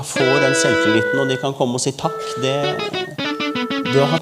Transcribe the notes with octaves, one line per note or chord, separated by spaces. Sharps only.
D4 C#5
E4 B4
A4
F#4
G#4
F#4
C#4
D4 A4
D4
B3
C#4
B3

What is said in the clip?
får den selvtilliten, og de kan komme og si takk. Det, det å ha